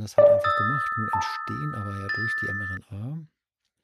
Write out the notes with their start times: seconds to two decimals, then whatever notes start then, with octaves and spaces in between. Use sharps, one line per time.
0.18 D5
0.44 D#6 E6 A6
1.13 A5
2.09 A6